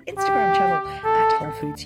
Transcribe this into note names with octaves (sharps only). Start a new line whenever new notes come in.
G4
A4